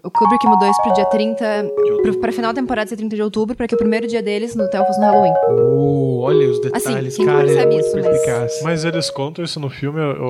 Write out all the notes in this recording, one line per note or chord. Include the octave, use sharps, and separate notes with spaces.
A#5
G#5 C#6
F#5 A#5
G#5 C#6
D#5 G#5
C#5 F#5
C#5
C#5
G#4
G#4
F#4
A#4
C#5
C#5 F#5
D#5 G#5
C#5 F#5
C#5
C#5
A#4
G#4
A#4
F#4
G#4
F#4
G#4
A#4
A#4 D#5
A#4 D#5
C#5